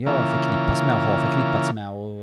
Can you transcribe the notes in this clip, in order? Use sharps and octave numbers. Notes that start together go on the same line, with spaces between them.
C#3 E3 A#3 F4